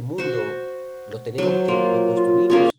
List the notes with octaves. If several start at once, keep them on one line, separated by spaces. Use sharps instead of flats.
F#4 C5
F#3 C5
A#3 F4
F4
A#3 C#4 F4 G#4